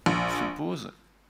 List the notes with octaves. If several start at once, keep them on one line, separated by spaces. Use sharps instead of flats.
A#1